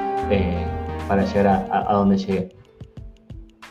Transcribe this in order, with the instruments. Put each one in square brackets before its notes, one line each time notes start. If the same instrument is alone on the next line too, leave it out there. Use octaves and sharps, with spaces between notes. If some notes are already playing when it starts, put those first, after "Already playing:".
Already playing: [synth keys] G#3 C#4 [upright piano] G4
[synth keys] E2
A#3
D#3
A#3